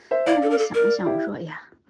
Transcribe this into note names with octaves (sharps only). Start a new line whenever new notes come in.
C5 E5
E4 D5 F5
A4
A#4
A4
A#4
E4 G4